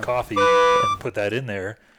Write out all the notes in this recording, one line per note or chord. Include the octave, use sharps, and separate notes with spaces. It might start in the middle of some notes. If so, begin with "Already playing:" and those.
B4 D6